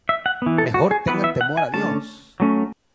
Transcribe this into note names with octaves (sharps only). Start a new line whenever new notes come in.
E5
F#5
E3 B3
A4
F#4
G#4
E3 B3 B4
E5
F#5
G#5
D3 A3 C#4 A5
F#3 A3 C#4